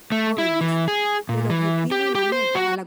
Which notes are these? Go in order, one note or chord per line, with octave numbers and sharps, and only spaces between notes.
A3
E4
E3
G#4
A#2
E3
G4
G4
C5
F#4